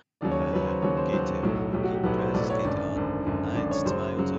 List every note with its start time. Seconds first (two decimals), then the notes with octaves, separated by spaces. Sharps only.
0.21 D#2 C#3 F#3 D5
0.31 C#5
0.52 D#2 C#3 F#3 B4
0.66 C5
0.82 D#2 C#3 F#3 C#5
0.97 C5
1.12 D#2 C#3 F#3 C5
1.43 B1 A2 F#3
1.73 B1 A2 F#3 G4
1.83 F#4
1.94 G4
2.04 B1 A2 F#3 B4
2.18 C5
2.34 B1 A2 F#3 D5
2.45 D5
2.50 C#5
2.64 G#1 F#2 D3 D5
2.94 G#1 F#2 D3
3.25 G#1 F#2 D3
3.55 G#1 F#2 D3 D5
3.71 C#5
3.85 F#2 C#3 F#3 C5
4.17 C#3 F#3